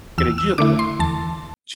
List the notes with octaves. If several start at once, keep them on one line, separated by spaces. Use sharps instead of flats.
E2 E6
E6
D3 A3 E4 D6
C6
E2 A5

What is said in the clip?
acredita?